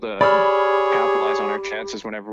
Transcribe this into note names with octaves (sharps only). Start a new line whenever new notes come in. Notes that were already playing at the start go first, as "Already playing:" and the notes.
G4 G#4 C#5 D5 B5 E6 F6